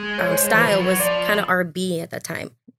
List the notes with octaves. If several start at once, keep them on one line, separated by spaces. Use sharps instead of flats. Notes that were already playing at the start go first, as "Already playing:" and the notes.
Already playing: G#3
C#5
C5
C5
E3
B4
F3
F#3
F3 D5